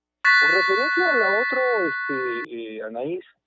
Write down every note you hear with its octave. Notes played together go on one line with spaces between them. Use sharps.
C#6 F#6 A6 B6